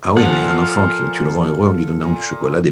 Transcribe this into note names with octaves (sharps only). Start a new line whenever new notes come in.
A#2 F3 F4 A4 F#5
A#2